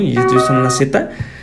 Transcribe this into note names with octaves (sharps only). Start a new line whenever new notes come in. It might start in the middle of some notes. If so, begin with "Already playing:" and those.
F#4
D#5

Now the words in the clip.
Y ellos son la Z.